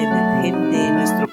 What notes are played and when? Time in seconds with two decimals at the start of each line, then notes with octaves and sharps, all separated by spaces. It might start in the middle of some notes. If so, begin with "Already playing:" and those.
Already playing: A3
0.11 F#3
0.33 C3
0.54 D#4
0.74 A3
0.96 F#3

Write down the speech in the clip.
emergente en nuestro